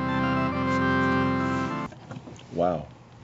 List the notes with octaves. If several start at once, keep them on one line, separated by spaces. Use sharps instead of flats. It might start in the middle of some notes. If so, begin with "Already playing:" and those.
Already playing: E2 C3 G3 C4
A5
F5
E5
F2 C3 G3 C4 D5
C5
G4
E4
D3 F3 A3 C4